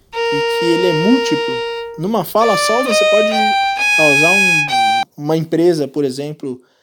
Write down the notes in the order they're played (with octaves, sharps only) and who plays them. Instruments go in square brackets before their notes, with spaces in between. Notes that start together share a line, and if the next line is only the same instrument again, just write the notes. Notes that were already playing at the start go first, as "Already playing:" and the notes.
[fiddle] A#4
D5
D#5
G5
G#5
G5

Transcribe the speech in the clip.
e que ele é múltiplo. Numa fala só, você pode causar um, uma empresa, por exemplo,